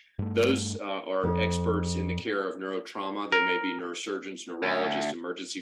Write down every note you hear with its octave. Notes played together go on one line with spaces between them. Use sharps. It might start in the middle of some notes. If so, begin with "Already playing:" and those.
G2 A3
F2
A#4
D2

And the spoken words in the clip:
Those uh, are experts in the care of neurotrauma. They may be neurosurgeons, neurologists, emergency